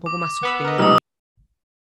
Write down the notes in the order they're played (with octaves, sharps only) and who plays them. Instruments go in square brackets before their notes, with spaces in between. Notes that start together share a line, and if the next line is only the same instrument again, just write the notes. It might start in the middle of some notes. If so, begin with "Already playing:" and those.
[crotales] D6
[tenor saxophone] B3 [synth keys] F#5 B5 E6
[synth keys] A#4 D#5
[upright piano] B1 C3 [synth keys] G3 G#3 [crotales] D#6 E6